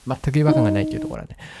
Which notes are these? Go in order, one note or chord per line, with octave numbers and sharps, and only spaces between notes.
D#4